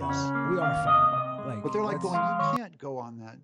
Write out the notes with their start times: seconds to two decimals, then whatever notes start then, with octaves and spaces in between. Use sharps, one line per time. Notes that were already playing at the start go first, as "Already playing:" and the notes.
Already playing: C#3 F#5
0.10 C#4
0.35 A#3
0.61 D#3 F5
0.86 C3 D#5
1.13 C3 D#5
1.38 G#3
1.64 C3
1.89 F2
2.14 G#3 F5
2.39 D#3 C#5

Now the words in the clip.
though. We are foul. Like, But they're like going, you can't go on that.